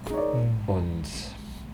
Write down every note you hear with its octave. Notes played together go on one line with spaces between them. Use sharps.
D#4 G#4 A#4 C#5 D5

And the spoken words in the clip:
Mhm. Und